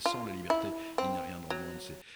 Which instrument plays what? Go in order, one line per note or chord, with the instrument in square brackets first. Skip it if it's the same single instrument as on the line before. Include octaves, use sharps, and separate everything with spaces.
[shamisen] F4
E4
C4
F#3